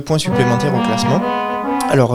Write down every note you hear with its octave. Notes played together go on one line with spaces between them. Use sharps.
F#3
G3 B3
F#3
G3 A#3
G3
G#3 B3
B3 C#4
C4